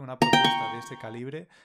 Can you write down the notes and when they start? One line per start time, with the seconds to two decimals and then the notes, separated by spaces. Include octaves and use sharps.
0.22 A#5
0.33 G5
0.44 C#6